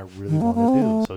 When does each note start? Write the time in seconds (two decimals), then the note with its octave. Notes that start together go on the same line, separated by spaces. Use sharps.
0.28 D#3
0.41 A#3
0.54 A#3
0.68 C4
0.82 A3